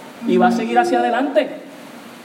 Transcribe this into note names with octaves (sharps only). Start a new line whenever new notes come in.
A#3
F4
D#5